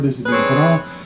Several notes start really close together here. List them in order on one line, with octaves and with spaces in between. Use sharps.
B4 G#4 C#5 C4 D4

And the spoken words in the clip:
This is being put on